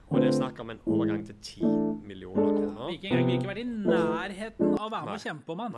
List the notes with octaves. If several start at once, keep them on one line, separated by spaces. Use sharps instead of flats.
D3 A3 C4 F4 B4
A2 E3 G#3
E3 A3 D4
G#3 D4 A4
C3 F3 B3
F3 A3 E4 B4
F3 G#3 D4 A4